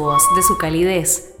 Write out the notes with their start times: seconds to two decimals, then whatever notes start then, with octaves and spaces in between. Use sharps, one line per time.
0.05 C#6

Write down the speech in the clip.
voz, de su calidez,